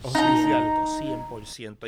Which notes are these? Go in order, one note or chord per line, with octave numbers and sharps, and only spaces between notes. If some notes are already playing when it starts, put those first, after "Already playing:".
D#4 A#5